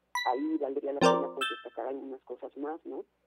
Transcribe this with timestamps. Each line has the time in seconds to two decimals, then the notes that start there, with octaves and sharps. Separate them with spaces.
0.15 B5 B6
1.01 F3 C4 A#4 C5 D5
1.41 E6 G6 A6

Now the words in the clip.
Ahí valdría la pena pues destacar algunas cosas más, ¿no?